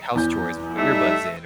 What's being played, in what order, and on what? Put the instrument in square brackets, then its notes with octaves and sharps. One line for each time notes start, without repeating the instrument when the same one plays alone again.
[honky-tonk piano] E2 G6
[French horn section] G3 D#4 [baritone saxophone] A3 [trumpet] E5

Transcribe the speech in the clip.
house chores with my earbuds in